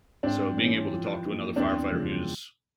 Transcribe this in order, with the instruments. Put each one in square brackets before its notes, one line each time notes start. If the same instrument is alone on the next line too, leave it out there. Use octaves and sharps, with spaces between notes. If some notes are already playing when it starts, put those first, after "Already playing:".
[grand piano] G#2 [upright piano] C4 D4
[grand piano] E3 A3 C#4 E4
F3
A#3 D#4
[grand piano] E2 [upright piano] C4 D4
[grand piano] C#3 F3 G#3 C#4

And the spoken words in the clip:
So being able to talk to another firefighter who's